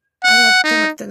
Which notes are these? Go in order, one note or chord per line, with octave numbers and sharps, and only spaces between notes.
F#5
D#4